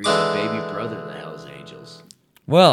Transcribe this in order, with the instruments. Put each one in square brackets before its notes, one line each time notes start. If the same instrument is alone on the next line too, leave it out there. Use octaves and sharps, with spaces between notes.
[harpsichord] D3 E3 G#3 D6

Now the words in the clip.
He's a baby brother to the Hell's Angels. well,